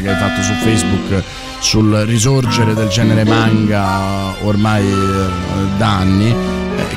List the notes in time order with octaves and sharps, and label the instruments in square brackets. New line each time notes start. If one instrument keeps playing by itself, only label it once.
[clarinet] B3 [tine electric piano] E5 F5 F6
[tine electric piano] F#3 A#3 E4
[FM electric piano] G#2 D#3 B3 A#5 E6
C#5 D#5
A#2 D#3 F3 G3 D4
C#4 D4 E4 A4 A#4 C#5
E3 G3 G#3 A#3
F5 A#5 D6 F6
[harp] B2
E6
A4
D3
E4
D#4
F#3
A#3
G#4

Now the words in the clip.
che hai fatto su Facebook sul risorgere del genere manga ormai eh, da anni. Eh,